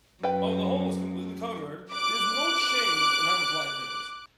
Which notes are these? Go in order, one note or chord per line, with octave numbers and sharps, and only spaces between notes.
F#2 B4 G5
D6 F#6